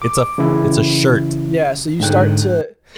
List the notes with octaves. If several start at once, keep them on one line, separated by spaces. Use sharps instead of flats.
D6
C#3 E3 C#4 E4
G#2 D3 G5 F#6